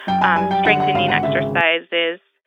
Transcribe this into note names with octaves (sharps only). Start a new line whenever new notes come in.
F#2 G5
G#5
G3 G#5
G5
D3 F#5
F#5
G#1 F5
F#5
C#3 E5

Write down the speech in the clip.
um, strengthening exercises.